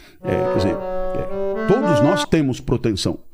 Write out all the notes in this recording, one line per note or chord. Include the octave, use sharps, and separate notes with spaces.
F#3
B3
A3
G3
F#3
G3
A3
D4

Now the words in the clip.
É, quer dizer, é, todos nós temos propensão.